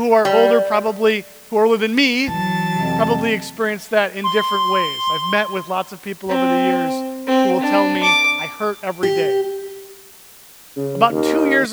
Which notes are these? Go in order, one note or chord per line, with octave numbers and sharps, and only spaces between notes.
G3
E3 F#3 A5 A6
F2 C3
C6
C4
C4
D4
D6
G4
C#3
D#2